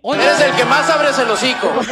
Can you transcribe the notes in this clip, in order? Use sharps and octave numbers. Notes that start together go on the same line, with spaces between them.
G3
F3
F3
E3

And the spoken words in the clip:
Eres el que más abres el hocico.